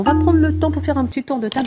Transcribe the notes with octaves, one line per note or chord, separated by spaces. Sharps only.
F2 D#4